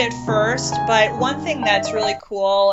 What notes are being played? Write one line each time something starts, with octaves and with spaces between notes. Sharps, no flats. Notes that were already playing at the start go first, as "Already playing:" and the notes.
Already playing: C#2 B2 A#5
D#2 C#3 E3
G#5
G2 D#3
G5
E5
D#5
E5
G5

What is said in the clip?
at first, but one thing that's really cool